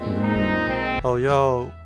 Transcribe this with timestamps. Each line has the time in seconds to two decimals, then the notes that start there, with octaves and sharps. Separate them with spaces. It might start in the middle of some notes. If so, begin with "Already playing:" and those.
Already playing: A#2 G#3 C4
0.22 D#4
0.69 C4